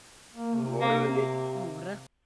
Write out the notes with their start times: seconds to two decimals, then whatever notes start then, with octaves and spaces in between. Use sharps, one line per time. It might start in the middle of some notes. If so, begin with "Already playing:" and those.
0.33 A#3
0.57 C3
0.81 C3 A#3